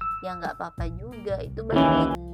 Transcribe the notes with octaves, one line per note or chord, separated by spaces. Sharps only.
E6
D#2 E3 C#4 E4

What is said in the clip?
ya nggak apa-apa juga. Itu bagian